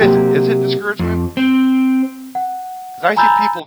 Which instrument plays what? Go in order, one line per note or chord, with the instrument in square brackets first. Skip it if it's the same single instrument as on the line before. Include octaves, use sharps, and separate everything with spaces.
[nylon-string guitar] C3 F#3 A#3 G4
[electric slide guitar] F2
C4
[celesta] F#5
G#5 A#5 B5 E6 G6 A6